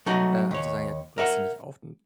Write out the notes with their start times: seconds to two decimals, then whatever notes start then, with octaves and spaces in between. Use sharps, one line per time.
0.06 F#3 G3 A3 D#4 F#4
0.51 D#2 C#5
1.18 A#4 E5 F#5